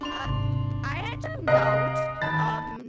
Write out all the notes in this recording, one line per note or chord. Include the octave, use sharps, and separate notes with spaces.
D4 C6 F7
G#1 G#2 C3
C3 D#5 F5 G#5 A#5 F#6 A#6 D7
D#3 A5 B5 A6